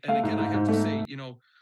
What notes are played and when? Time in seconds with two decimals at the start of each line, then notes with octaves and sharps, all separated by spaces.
0.08 A3 F5
0.23 G#2
0.39 G#2
0.54 G#2
0.68 A3